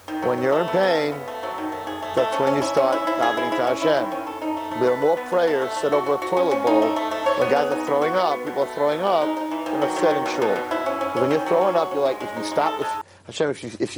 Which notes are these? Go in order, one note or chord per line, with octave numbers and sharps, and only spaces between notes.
D#3
F#3
F#3
A3
B3
C#3
C#3
B3
A3
F#3
D#3
A3
G#4
A3
A3
C#4
C#4
E4
C#4
E4
E4
G#4
E4
E4
C#4
E4
D#3
C#4
A4
D#4
A3
A3
B4
B4
B3
B3
A3
A3
A3
F#4
F#4
F#4
C#4
C#4
D#4
A3
A3
A3
C#5
B3
G#4
D#4
B3
F#4
B3
B3
B2
A3
B2
B2
G#3
D#4
D#4
E3
D#3
F#3
D#3
F#3
B2
B2
B2
E4
C#4
C#4
C#4
D#3
F#3
C#4
F#4
C#4
G#3
G#3
D#4
G#3
A4
G#3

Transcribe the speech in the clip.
when you're in pain, that's when you start davening to Hashem. There are more prayers said over a toilet bowl when guys are throwing up, people are throwing up, than are said in shul. Because when you're throwing up, you're like, if you stop, if Hashem, if, you, if,